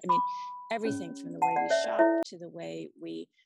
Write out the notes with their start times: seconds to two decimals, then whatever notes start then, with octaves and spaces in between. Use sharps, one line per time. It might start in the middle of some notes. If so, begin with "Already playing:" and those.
0.09 B5 D6
0.85 C#4 G#4 C#5
1.42 F#5 A5
1.56 D5 F#5
1.70 C#5 E5
1.84 D5
1.99 E4 A4 C#5 E5